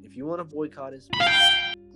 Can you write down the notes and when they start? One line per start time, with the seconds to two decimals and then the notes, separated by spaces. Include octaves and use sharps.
1.14 B5
1.20 F5
1.27 G5